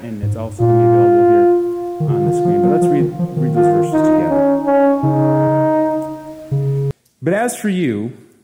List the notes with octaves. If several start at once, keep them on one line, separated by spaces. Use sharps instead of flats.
G#2
A#2 F4
D#3
C#3 F4
D#3
F3
F#3
F3
D#3
F3
D#3
F4
D#4
C#4
C#4
C#3 D#4
C#3